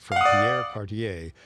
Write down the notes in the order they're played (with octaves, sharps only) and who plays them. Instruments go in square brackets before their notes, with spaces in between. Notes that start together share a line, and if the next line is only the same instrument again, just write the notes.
[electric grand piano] F5
F#5
D#6
D5